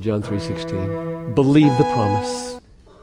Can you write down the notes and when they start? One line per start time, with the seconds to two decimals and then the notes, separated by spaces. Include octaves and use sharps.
0.21 E3
1.62 B3 G#5